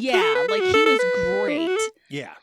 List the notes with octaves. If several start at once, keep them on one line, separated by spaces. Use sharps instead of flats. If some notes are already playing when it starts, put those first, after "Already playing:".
F#4
A4
B4
A4
F#4
A4
A4
B4
D4
E4
F#4
A4